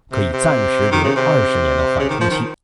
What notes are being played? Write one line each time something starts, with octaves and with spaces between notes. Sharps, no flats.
C3
C3
D#3
C#3
C3
C#3
D#3
F3
D#3